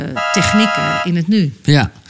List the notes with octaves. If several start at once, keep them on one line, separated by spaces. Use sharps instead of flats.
D#5 F5 G#5 B5 E6 F6